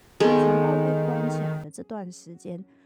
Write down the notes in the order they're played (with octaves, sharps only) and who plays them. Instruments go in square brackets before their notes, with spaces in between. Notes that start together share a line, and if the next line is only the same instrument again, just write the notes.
[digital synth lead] D#3 [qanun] G#3 [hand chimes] B3 A4